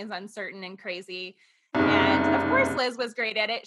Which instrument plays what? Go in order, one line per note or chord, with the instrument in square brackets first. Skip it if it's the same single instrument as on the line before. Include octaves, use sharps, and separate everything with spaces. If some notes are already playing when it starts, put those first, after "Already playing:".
[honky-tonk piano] F#1 C2 [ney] D#4